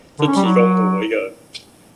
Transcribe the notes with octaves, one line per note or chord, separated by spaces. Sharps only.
D3
C#4
G3
F#3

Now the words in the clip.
这提供我一个。